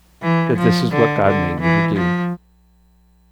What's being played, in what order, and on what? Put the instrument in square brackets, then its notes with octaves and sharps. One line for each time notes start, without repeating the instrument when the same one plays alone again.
[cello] E3
F3
D3
D3
E3
F3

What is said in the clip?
that this is what God made me to do.